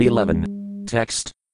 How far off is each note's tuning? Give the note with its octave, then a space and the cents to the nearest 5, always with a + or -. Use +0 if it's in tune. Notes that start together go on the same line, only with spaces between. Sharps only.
G3 +45